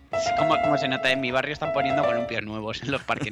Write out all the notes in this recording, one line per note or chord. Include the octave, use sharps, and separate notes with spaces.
E5
F5
E5
F5
E5
E5
F5
E5
D5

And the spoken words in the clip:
Es como, como se nota en mi barrio, están poniendo columpios nuevos en los parques.